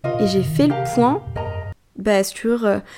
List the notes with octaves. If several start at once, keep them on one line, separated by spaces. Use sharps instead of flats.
C3 F4 A#4 D#5
A#2
G2
C3
D#3
C3
G4 A#4 F5 A#5
C3
A#2
F2
G2 A#4 D#5 A#5
G2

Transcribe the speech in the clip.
et j'ai fait le point bah, sur, euh,